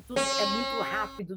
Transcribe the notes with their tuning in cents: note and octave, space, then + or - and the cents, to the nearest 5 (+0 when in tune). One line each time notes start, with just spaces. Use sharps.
C#4 -40